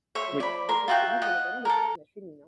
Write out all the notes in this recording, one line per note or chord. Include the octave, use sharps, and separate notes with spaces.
C#5 E5 C6
D5 B5
A#4 C6
F4 F#4 E5 G5
D#5 F#5
A4 A#4